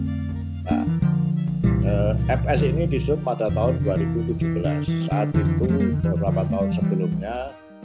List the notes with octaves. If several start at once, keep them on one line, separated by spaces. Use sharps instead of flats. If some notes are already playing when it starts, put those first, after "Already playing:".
Already playing: F2 D3 A3 C4
A#3 D4
E3
D3 F3
C2 A#2 E3 G3
D3 F3
F2 C3 E3
E3
D3
E3
E3
D3
E3
D3
F2 D3 E3
E3
G3
F3 A3
G3 A#3
D3
E3
E3
D3 F3
A3
G3
F3
E3 G3